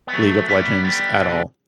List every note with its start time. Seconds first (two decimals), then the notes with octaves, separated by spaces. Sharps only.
0.07 B3
0.13 F#3 A3
0.48 G3 B3
0.84 G3 B3
1.19 B2 D3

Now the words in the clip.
League of Legends at all.